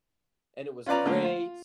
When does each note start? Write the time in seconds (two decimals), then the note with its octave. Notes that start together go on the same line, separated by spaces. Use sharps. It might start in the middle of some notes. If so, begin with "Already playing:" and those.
0.86 C#4 F4 B4 D5 A#5
1.06 D3 A3 A#3
1.25 F4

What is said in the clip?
and it was great.